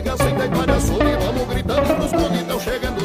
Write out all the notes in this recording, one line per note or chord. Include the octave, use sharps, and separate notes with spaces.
C3 C#4 C#5
G3
E3
A1 C#4 C#5
A2
A1 D4 D5
B2
B2
F#3
E2
C#3 C#4 C#5
D#4 D#5
F3
F3 E4 E5
F3